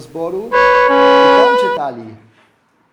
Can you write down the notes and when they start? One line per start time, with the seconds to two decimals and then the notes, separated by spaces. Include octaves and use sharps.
0.53 B4 C#5
0.90 C#4 B4